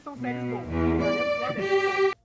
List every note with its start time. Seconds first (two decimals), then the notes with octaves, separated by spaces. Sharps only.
0.17 B2
0.68 E2
1.01 D5
1.60 G4